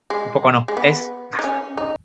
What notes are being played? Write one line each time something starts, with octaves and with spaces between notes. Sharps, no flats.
G#3
G#3
B3
D#4
C#4
D#4